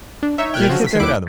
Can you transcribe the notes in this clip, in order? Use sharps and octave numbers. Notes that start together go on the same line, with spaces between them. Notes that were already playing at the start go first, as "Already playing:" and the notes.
D4
D#4 C#5 E5
G5 F6 F#6 G#6
F3 F#3
B6 C7
D#2 E4 D6 F#6 D7